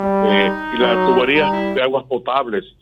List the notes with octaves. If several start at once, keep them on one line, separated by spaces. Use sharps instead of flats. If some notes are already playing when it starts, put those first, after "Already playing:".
Already playing: G3
D#4
F#3
G3 D#4
E4